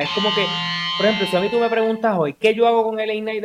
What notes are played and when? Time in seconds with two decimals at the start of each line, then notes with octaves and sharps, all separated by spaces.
0.01 A5 C6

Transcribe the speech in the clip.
Es como que, por ejemplo, si a mí tú me preguntas hoy, ¿qué yo hago con el Knight